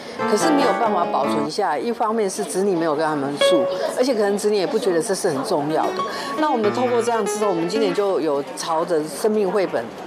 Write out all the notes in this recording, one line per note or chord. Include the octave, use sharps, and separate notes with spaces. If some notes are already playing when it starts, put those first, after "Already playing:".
A#3 A4 C5
F3 E4 G4 A#4
D4 G4 B4 C#5
G#3
C#4
A2 A3
C#5
D#4
F#4
C#6
D#4
A#2
A#4
G#4
A4
C#4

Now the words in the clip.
可是没有办法保存下来。一方面是子女没有跟他们住，而且可能子女也不觉得这是很重要的。那我们透过这样之后，我们今年就有朝着生命绘本。